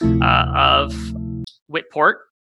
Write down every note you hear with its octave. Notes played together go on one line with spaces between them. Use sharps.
D2 C3 F3 A3 E4